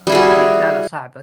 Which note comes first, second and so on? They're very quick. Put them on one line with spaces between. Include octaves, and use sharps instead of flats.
G3 E4 G#4 F#4